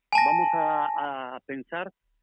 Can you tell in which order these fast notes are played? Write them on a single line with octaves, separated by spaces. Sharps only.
G#5 A5 A#6